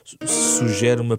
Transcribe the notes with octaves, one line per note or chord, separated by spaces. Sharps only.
D#4
A#3
A#4
B4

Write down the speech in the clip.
sugere uma